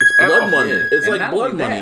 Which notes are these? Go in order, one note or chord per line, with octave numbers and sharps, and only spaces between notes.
G#6